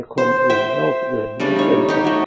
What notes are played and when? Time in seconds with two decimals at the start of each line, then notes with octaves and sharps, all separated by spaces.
0.18 C5
0.50 C5 E5 G5
1.40 C#3 G3 A3 D4
1.56 D#4 C#5
1.89 D#4 G4 C#5
2.05 A3 F#4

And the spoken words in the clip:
คนอื่น โลกอื่น มันเป็น